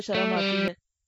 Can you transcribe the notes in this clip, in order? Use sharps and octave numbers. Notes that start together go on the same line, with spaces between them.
A3
G3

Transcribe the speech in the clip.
شرم آتی ہے۔